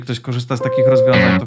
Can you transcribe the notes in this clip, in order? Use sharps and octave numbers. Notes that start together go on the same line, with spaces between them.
C5
F#2 C#4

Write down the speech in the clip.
ktoś korzysta z takich rozwiązań, to